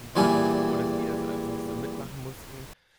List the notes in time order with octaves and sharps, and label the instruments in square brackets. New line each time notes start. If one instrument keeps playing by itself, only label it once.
[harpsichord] E2 A#2 E3 G3 G#5